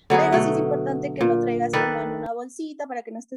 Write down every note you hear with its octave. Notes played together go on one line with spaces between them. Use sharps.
D3 F#3 B3 G#4
B2 A3
A#2
D#3 D4 A4 B4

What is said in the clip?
Pero sí es importante que lo traigas como en una bolsita para que no esté